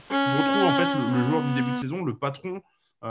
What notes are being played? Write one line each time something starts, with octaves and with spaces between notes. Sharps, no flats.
C#4
B3